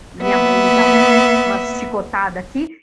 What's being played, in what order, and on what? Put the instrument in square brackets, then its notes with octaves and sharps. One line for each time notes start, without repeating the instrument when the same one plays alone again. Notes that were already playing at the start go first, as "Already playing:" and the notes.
[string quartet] A#3 B3 E5